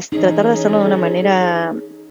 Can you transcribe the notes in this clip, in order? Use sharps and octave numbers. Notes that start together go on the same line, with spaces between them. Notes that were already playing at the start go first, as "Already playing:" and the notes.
E3 C#4 D#4 G#4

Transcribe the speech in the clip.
tratar de hacerlo de una manera